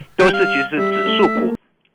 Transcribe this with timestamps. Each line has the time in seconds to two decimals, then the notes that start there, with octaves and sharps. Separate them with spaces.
0.19 G3 G5
0.33 F5
0.77 G3 E5
0.92 E5
1.06 A3
1.35 A#3